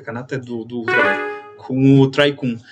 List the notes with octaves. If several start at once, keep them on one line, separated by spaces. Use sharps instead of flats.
F#4
B4
D4
G#4